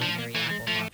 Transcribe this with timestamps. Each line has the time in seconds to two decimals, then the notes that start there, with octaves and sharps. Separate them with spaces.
0.01 F3 D4
0.18 A#3
0.34 E3 A3
0.51 G#3
0.68 F3 A3